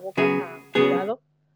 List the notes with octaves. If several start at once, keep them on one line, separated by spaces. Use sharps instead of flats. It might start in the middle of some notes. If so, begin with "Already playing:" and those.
C#3 F#3 B3 G#4
C#3 F#3 B3 G#4